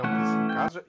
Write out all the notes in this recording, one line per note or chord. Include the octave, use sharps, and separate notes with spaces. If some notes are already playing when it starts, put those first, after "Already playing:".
E3 A3 C#4 F#5
G5